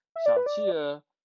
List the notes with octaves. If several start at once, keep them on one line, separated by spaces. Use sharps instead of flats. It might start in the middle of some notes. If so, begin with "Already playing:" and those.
E5
D5
B4
D5